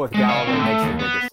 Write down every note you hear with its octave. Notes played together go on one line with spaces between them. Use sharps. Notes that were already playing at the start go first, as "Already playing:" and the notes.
G#3
C#5 F5
D3 C4
A3
D#2
B3